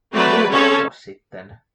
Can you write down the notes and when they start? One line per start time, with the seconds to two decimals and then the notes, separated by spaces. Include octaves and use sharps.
0.13 F#3 A3 C4 B4 D5
0.51 C4 C#4 G#4 A4 C#5